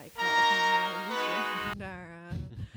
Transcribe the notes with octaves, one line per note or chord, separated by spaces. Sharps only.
A#3 D#4 F#4 A#4 A#5
G#3 B3 D#4 F#4 B4